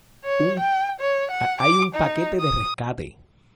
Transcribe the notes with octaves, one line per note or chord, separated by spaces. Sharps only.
C#5
G5
C#5
F#5
D6
D#4
D#6